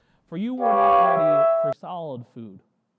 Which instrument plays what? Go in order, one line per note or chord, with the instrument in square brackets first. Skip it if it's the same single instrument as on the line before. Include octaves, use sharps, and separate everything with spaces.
[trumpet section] G4 B4 C#5 F5
E5